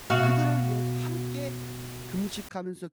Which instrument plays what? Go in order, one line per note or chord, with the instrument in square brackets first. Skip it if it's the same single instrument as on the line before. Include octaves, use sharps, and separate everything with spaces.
[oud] B2 F#4 F5